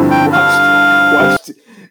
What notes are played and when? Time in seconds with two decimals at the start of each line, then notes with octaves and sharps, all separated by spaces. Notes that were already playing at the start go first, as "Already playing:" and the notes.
Already playing: G2 D3 F3 C4 E4
0.11 G5
0.33 F5
1.19 D3 G3 C4